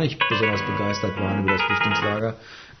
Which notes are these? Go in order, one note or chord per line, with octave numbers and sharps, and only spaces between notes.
B4 C#5
C5 D5
B4 C#5
D#3 G3 B3 B4 C#5
F3 A#3 C#4
A4 B4
G#4 A#4
G#4 A#4
E3 A3 C4 G#4 A#4
G#4 A#4
F#4 G#4